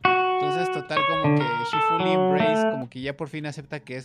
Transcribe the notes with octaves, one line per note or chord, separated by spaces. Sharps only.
F#4
C#5
D3
A#4
A4
F#3
A3